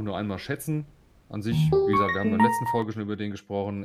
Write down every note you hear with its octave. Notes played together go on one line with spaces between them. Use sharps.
D#2
G4
C#6
A#6
A3
A#5
A#5